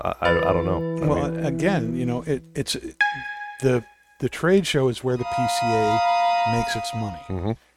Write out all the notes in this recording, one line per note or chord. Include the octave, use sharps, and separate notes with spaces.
E3 B4 B5 A6
G#5
F5 A#5 B5 D#6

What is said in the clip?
I I, I don't know. I well, mean, again, you know, it it's the the trade show is where the PCA makes its money, mhm.